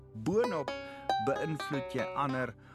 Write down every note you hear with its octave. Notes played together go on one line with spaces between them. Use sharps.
B4
C#4
G5
G#4
G4
F#3
F#3
C4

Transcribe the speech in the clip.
boonop beïnvloed jy ander